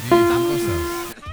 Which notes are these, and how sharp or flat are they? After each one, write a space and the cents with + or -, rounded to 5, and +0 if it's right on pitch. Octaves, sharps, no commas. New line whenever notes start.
F4 -25